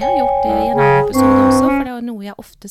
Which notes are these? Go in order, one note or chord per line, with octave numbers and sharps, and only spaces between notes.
C#5 G5 G#5
C2
C#3 G#4
G2 C4 C5 C#6
C#4